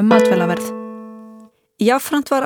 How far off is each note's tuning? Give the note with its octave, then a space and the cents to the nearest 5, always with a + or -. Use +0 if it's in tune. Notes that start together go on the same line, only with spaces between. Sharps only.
A3 +0 B4 +0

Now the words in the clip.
um matvælaverð. Jáfrant var